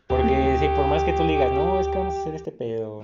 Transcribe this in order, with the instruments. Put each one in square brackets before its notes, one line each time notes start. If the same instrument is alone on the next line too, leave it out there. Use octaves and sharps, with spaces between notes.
[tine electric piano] D2 [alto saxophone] G4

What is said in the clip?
Porque si por más que tú digas, no, es que vamos a hacer este pedo,